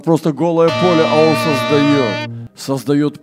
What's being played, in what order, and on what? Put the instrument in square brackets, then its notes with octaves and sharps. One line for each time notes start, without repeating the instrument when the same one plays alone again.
[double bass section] A#2 [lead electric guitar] D4 [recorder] D#5 [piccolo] D6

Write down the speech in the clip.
просто голое поле, а Он создает, создает